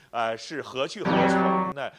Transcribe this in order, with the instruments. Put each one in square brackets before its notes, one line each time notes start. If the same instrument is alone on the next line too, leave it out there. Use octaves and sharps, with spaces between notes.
[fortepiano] F2 E3 [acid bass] F#3 [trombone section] G3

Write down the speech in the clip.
呃，是何去何从呢？